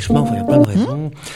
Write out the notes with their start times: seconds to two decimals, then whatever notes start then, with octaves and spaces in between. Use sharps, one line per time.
0.10 A#3
0.48 D4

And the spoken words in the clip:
chemin, enfin il y a plein de raisons.